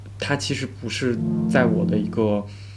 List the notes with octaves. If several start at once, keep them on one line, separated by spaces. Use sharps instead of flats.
D#3 F3 A3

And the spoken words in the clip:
它其实不是在我的一个